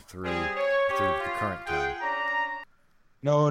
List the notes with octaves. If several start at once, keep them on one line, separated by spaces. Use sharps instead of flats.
G3 C4 G#4
C#5
C#4 G4 C#5
F4
F4 G#4 F#5 G5
C#4 D4 A#5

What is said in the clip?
through through the current time? No,